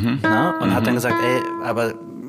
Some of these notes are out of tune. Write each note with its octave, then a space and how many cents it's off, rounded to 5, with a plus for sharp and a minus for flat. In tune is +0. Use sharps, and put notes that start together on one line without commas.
E4 -45
E4 +40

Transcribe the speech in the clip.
Na? Und hat dann gesagt, ey, aber